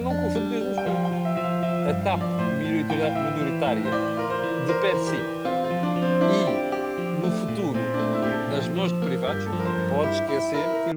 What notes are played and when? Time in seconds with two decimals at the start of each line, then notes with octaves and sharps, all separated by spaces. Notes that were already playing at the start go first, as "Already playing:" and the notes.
Already playing: F2
0.10 D4
0.35 G3
0.61 G3
0.78 G5
0.86 F3 F5
1.05 G5
1.12 F3
1.25 E5
1.36 F3 E5
1.44 F5
1.63 F3 E5
1.82 F5
1.88 G2
2.01 F5
2.14 F3
2.21 D5
2.39 A2 C5
2.65 A2
2.90 E3 G5
3.03 F5
3.15 E3 E5
3.41 E3
3.67 A2
3.85 C5
3.92 E3 D5
4.17 F4 A#4
4.30 C5
4.43 E3
4.69 A#4 C5
4.94 E3
5.07 G4
5.19 E3
5.45 C4 F4
5.64 F4
5.71 F3
5.83 D4
5.96 F3
6.02 C4
6.21 D4 E4
6.47 G4
6.72 G4
6.98 F3
7.24 A3
7.48 A#2
7.74 A#2 C4
7.94 D4
7.99 A3
8.13 E4
8.22 A#2 G4
8.31 A4
8.51 F3
8.76 F3
9.02 A#3
9.27 G2 G4
9.46 A4
9.53 F3
9.59 A#4
9.65 C5
9.78 G2
10.03 E4 G4
10.29 E4
10.54 E4 A#4
10.73 A#4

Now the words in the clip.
não confundir as duas coisas. A TAP minoritária de per si e no futuro nas mãos de privados, pode esquecer, tira